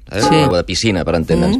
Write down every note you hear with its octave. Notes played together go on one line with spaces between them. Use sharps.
D4 A4 C5